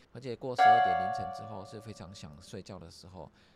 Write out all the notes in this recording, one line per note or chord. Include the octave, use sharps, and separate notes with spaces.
C#5 D5 F5 F#5